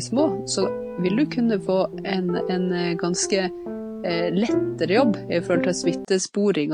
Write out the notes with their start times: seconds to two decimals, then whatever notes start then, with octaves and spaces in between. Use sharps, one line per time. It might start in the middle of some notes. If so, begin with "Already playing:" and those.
Already playing: B2
0.19 C4 G4
0.62 A3 B4
1.05 E3
1.49 G4
1.93 F3
2.29 A4
2.36 G4 B4
2.79 G4
3.23 F4
3.66 A3
4.10 A3 A4
4.49 E4
4.53 B2 F4
4.97 G3 D4
5.40 G3
5.54 C4
5.84 G3 C4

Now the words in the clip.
små, så vil du kunne få en, en eh, ganske lettere jobb i forhold til smittesporing